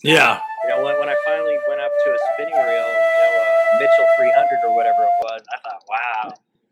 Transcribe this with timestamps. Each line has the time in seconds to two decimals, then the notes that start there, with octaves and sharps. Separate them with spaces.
0.09 A5
0.59 E5
0.70 D5
1.91 D5
2.21 G5
2.26 E5
2.52 G5
2.56 E5
4.33 F5